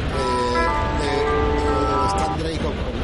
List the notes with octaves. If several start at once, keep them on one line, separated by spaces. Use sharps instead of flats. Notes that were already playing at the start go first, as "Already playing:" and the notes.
E3
E4
D4
D3
G4
C4
G3